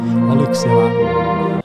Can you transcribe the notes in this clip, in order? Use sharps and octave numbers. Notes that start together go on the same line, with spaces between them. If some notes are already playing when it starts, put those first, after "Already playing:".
Already playing: A#2 F3 A#3
C5
A#4
E2 E3 G3 F4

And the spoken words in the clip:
Oliko siellä